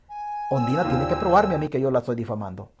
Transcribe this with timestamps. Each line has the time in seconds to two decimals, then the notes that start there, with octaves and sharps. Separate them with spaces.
0.09 G#5
0.55 A#2 C4 E6
0.84 D#2 F4 G#5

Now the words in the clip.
Ondina tiene que probarme a mí que yo la estoy difamando.